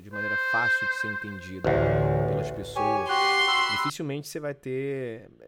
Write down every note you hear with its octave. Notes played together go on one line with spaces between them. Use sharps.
C5
A1 D2
G4 C#5 G#5
F#4 G4 C6 F#6
B5 E6